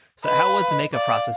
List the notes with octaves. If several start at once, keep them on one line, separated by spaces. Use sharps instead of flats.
B4 D#5
F5
F5
D#5
D5 F5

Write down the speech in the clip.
So how was the makeup process